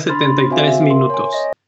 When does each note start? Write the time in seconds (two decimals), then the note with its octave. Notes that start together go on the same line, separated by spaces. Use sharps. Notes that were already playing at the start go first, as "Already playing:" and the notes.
0.09 D4 B5 C6 F6 A6
0.50 C4 F#4 C5 E5 F5 G#5
0.67 E5
0.89 A#4 C6
1.10 C#5 G#5
1.33 C#5 D#5 A#6